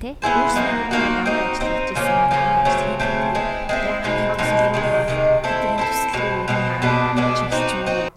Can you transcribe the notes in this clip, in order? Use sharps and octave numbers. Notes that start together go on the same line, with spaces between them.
B3 E4 G#4 C5
F3 A#3 D#4 F#4
F3 A#3 D#4 F#4
C4 D#4 F#4
C4 D#4 F#4
C#3 F3 A#3 C#4
C#3 F3 A#3 C#4
C#3 F#3 A3 C4
C#3 F#3 A3 C4
G#3 C4 E4
G#3 C4 E4
B2 G#3 C4 D#4
B2 G#3 C4 D#4
C3 D#3 G#3
C3 D#3 G#3
C4 E4 A4
C4 E4 A4
B2 G#3 C4
B2 G#3 C4
B2 G#3 B3 D4
B2 G#3 B3 D4
C4 D#4 F#4
C4 D#4 F#4